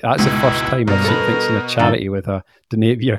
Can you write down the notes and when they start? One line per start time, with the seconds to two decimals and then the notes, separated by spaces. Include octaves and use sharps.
0.18 C#2 G#2 B2 E4
0.88 G2 B2 A#4
1.04 A4 B4
1.79 G2 D#3 A4